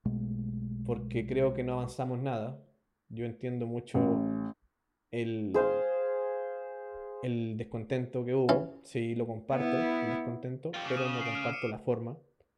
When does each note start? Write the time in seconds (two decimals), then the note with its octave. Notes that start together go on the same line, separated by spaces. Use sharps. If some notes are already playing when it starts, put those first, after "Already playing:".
0.05 B1 B2 G#3 A3
3.94 A1
5.54 G#4 C5 F5
8.49 E3 C#4
9.53 B3 E4
10.74 F4 G4
10.85 C#3 D6
10.97 D#6 D#7 E7
11.21 C7 D7
11.35 F6
11.53 C#7